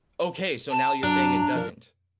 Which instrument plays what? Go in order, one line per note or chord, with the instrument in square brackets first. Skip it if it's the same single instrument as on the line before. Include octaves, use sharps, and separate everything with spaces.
[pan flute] A5
[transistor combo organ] F#2 [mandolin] D4 [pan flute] A#5
[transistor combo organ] F3 [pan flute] A#4